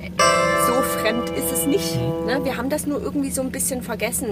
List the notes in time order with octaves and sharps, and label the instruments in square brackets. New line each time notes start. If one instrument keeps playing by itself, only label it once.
[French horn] E3 [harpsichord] C5 E5 [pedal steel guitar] D5